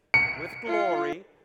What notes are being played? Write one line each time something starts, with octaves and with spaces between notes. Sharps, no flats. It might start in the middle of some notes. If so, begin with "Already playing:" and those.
C#7
F4